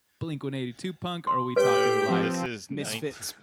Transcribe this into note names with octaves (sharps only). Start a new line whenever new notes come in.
C6
G4 B4 C#5 G6 B6 D7
F3 C4